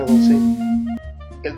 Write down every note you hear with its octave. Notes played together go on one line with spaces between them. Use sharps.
A#3